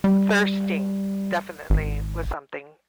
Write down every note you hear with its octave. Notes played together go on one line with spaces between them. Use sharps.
G3
G#1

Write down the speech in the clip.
thirsting definitely was something.